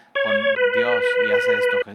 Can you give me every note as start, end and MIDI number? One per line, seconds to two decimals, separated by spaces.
0.15 0.55 73
0.56 1.82 71